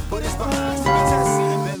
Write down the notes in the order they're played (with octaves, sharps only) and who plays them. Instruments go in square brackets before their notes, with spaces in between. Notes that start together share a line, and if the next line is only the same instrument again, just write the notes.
[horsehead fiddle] C#4
[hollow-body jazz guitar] C#2 [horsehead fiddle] C#4 [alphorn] G4 [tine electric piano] F5 B5
[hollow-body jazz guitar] D3 [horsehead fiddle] A3